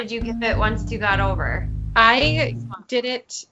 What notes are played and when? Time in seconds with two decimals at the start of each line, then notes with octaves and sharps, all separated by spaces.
0.21 A#3
0.53 A1 G2
1.11 G#1 D2
2.23 A#2 C#3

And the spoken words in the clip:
did you give it once you got over? I did it.